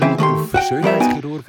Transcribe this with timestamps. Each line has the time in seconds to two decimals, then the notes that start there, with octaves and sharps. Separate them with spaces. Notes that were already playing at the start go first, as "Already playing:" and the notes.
0.02 C#3 E3 C4 E5
0.18 D#3 A3 G4 C6
0.54 F#4 F#5 G5
0.82 F2 G3 A#4 E5
1.00 B3 D#4 F#4 G5 G#5